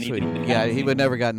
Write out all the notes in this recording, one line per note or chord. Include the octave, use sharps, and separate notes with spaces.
G#1 E2 G#2 F3 A#3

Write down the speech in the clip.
guess we, yeah, he would never gotten